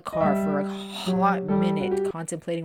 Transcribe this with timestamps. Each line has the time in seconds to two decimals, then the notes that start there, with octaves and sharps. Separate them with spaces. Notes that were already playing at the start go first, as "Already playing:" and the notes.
0.13 D#5
0.21 G3 E5
1.06 F#3 G4
1.48 G3 A4
1.80 F#4
1.91 G4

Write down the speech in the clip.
car for a hot minute contemplating